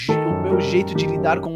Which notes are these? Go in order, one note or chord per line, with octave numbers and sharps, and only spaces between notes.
D#3 A4
F#2
G3 A#4
F#2
D#3 G4
F#2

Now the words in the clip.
o meu jeito de lidar com